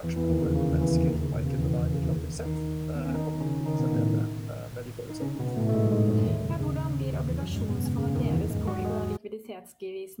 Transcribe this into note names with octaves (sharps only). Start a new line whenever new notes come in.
E2 E3
E2 E3
D#2 D#3
C#3
C#3
E2 E3
D#2 D#3
C#3
B2
C#3
E2 E3
C#3
E3
D#2 D#3
D#3 D#4
B3
C#4
D#3 D#4
C#3 C#4
D#3 D#4
B2 B3
A2 A3
D#4
C#3 C#4
B2 B3
A2 A3
A3
G#2 G#3
F#3
G#2 G#3
F#2 F#3
D#2 D#3
C#3
C#3
C#3
D#2 D#3
E2 E3
F#2 F#3
G#2 G#3
B2 B3
C#3
C#3
D#2 D#3
E2 E3
G#2 G#3
F#3 F#4
G#3 G#4